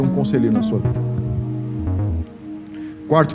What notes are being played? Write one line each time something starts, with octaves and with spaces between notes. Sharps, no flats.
F#3
G#3
C#4
B3
A3
B2
B2
B2
E2
F#2
G#2
E2